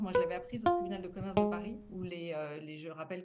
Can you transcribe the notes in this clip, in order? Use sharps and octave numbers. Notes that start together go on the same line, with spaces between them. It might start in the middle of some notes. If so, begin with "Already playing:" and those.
B4
F4
G#3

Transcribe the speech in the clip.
Moi, je l'avais apprise au tribunal de commerce de Paris, où les, euh, je rappelle